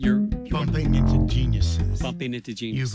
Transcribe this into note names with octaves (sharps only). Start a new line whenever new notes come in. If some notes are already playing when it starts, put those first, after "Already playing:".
G#3
B3
F3
A1
F1
A1
E2
F#1
F3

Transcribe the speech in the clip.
You're, you're Bumping into Geniuses. bumping into geniuses.